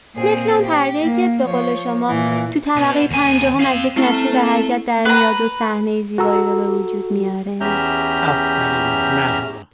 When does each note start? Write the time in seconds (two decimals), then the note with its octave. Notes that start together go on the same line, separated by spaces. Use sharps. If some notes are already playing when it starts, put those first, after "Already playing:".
0.16 A#2 C4 G#4
0.63 G4
1.03 A#3
1.44 F3 C#5
2.08 A#2 E3
2.76 B2
3.11 D#2 G#5
3.60 C4 F5
3.96 A3 C4 E4 A4 C7
5.05 B4 A#5
6.18 F#4 A4 A#5 E6
7.61 E2 C#4 G4 E5 A#5 G6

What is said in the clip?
مثل اون پرده که به قول شما تو طبقه پنجاهم از یک نسیم به حرکت در میاد و صحنه زیبایی رو به وجود میاره. آفرین مرحبا.